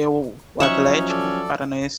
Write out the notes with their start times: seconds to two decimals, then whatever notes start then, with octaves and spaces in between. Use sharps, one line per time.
0.60 F3 F#3 C#4 D#4 E5 F#5 C#6
1.09 A4 D5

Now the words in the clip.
é o, o Atlético Paranaense,